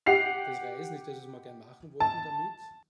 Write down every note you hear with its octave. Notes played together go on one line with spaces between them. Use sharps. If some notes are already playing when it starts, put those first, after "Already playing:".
G4 F#5 C7 F7
A5